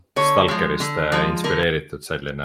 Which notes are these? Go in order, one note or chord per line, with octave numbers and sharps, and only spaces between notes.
D3 C#5
F3 G#3
D3
F3 G#3
D3 A#4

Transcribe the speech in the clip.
Stalkerist inspireeritud selline.